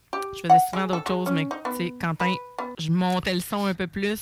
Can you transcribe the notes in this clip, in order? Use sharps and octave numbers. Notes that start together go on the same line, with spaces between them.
G4
F#5
G#3
A4
G#3
C#4
D#4
B3
B4
B3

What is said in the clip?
je faisais souvent d'autres choses, mais, tu sais, Quentin, je montais le son un peu plus.